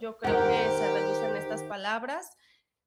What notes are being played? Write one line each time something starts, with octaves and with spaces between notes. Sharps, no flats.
D#3 G4 A#4 C5 F#5